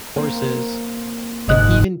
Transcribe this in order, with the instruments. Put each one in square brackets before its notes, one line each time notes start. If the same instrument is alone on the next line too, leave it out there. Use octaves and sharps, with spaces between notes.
[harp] A#3 C4
[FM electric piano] G1 D#5 F#6 [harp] G#2 C3 G#3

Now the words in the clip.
courses, and even